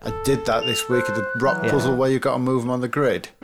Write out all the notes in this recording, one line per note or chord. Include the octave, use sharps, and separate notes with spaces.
A4
F7
C5 F#6
E3 F#3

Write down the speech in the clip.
I did that this week. The rock Yeah. puzzle where you got to move them on the grid.